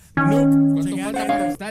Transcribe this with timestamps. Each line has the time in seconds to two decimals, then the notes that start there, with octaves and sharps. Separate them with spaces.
0.17 D#3 C#4
1.14 C5 F#5
1.29 D4 C#5 F5